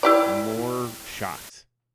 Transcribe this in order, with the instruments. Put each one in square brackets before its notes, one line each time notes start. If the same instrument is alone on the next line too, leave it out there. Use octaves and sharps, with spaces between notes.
[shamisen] E4 G4 D5